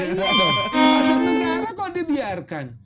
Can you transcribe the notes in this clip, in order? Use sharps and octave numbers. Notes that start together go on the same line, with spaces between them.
C6 D6
C4 D#4
A4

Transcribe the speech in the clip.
iya dong. Aset negara kok dibiarkan?